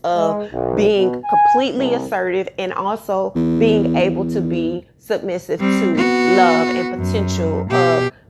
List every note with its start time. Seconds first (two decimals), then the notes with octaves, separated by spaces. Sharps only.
0.13 G#3
0.51 B1
0.96 B2
1.25 G#5
1.75 C2
3.35 E2
4.02 E2
5.60 G3 C4
5.96 B3 F#4
6.97 F#2
7.71 B2 G4